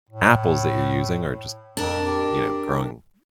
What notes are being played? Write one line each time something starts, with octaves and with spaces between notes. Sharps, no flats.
A2
F2 D4 A#4
G4
C3